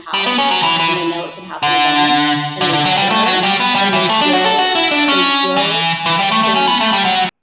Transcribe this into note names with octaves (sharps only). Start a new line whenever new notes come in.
G3
B3
C#4
F#3
E3
E3
D3
D3
D3
F#3
G3
A3
F#3
G3
B3
G3
E3
A3
D4
F#4
A4
F#4
E4
D4
C#4
E3
E3
G3
A3
A3
C#4
B3
A3
G3
F#3